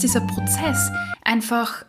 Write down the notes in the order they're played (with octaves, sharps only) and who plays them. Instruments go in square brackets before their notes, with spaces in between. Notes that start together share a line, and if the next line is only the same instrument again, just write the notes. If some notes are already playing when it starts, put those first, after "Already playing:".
Already playing: [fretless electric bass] F#3
[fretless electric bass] G2 [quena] A5 B5
[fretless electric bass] G2 [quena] G5
[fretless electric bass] G2 [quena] F5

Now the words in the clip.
dieser Prozess einfach